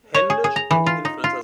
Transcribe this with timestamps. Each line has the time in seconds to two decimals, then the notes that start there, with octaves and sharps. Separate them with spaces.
0.15 C#5
0.30 G#4
0.44 G#4
0.56 A#5
0.71 E3
0.86 F4
1.05 D#4
1.24 F4